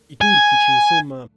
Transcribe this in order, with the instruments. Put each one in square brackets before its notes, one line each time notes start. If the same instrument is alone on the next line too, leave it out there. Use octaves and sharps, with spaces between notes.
[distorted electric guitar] G#5